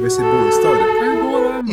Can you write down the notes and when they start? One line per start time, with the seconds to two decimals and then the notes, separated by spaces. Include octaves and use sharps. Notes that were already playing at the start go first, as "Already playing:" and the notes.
Already playing: F#4
0.20 A4
1.09 E4
1.30 B4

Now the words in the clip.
Vai ser boa a história? Mas boa lá, mano.